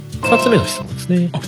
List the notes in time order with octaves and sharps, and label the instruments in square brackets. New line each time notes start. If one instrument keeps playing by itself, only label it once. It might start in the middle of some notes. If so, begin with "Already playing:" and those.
[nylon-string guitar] F3 D#4 [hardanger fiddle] C5 E5 [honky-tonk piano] C6 E7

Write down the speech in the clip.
2つ目の質問ですね。